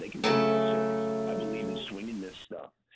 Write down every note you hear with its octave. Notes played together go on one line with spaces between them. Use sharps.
C#3 F#3 A3